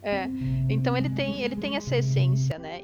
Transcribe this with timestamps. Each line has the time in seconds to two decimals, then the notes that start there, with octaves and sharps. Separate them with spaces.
0.12 C4
0.41 C3
0.70 C4
1.00 G#3
1.29 G#3
1.58 G#3
1.87 C3
2.16 C3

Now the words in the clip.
É, então ele tem, ele tem essa essência, né?